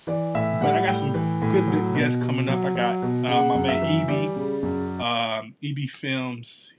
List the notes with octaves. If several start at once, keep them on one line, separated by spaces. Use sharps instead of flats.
E3 D5
A2 E5
G3 F#5
A2 G5
E3
A2
F#3
B2
B2
F#3
F#3
B2
C#3 F#5
F#2
E5
E3
G3 D5
C#3
F#2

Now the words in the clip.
But I got some good guests coming up. I got uh, my man EB, um, EB Films.